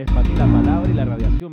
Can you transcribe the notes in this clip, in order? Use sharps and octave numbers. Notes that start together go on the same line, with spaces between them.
G1
F3
A#1 E3
G2
A#2
G1 C#3